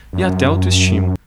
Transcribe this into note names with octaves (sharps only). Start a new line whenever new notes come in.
F#2